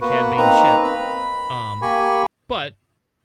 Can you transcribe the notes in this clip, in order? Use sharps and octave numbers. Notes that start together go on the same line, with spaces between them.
A#3 B3 F#4 B4
A#3 C4 D#4 B4 A#5
B5
A#3 G4 G#5 B5 C#6